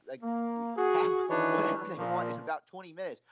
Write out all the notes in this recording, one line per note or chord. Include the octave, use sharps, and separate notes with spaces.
A#3
F#4 G#4
D#3 E3 D4 D#4 B4 C#5
A#2 F3